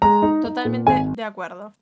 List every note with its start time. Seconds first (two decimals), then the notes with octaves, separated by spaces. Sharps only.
0.02 G#3 A#5
0.22 D#4
0.44 D#4
0.65 A#2
0.87 G#1 G#5